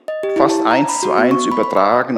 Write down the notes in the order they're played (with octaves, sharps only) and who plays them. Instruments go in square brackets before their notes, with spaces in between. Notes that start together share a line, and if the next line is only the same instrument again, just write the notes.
[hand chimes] D#5
G4
E4
A5
A#5
B5
F#4
B3
C#6
B5
B5
E6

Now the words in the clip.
fast eins zu eins übertragen